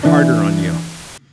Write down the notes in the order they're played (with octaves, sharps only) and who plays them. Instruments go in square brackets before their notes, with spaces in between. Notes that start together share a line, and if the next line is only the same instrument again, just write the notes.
[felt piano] E3 D4